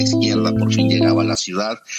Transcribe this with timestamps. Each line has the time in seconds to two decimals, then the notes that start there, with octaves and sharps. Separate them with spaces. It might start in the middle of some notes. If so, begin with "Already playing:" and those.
Already playing: A2 C4
0.13 E4
0.35 A3
0.56 A2
0.79 C4
1.01 E4